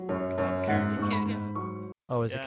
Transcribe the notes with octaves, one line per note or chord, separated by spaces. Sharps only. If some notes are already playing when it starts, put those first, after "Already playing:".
Already playing: F#3
F#2 C#5
F#2 C#5
G#2 F#5
G#2
C#6
B5
G#2
F#3 C#6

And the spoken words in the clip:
um, caring for my dad. Oh, as Yeah.